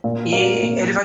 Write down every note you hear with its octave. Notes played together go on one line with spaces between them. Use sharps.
A#2
A#3 F#4 A#4
A#2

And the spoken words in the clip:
e ele vai